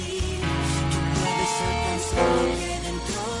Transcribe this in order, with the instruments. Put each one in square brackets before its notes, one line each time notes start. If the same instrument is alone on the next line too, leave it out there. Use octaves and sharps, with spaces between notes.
[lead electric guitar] C#3 [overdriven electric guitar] E3
[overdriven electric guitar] A4 [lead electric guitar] F5 A#5
[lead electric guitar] F2 [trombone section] B2 F3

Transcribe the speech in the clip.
ir. Tú puedes alcanzar lo que dentro